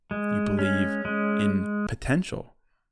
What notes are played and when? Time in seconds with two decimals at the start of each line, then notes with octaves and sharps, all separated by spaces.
0.11 G#3
0.59 C#4
1.05 G#3